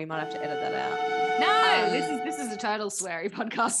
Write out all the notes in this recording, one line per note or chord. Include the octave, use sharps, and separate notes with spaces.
A4 F#5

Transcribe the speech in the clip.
You might have to edit that out. No, this Um, is this is a total sweary podcast.